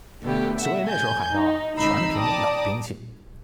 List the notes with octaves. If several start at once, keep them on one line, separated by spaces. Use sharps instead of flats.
B2 D3 A3 B3 G4
E5 F#5
G#5 G6
D#4
G#1 C#2 D#4 B5 E6 C7
D5 G5 A5 A#5 D6 D#6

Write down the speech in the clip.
所以那时候海盗啊全凭冷兵器，